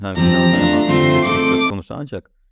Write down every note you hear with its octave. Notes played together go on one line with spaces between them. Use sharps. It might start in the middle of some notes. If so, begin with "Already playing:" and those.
F3 C4 G4 A#5
A3 D4 F4
D3 A3 C4 F4 C6
A3 C4 D#4 A4 D6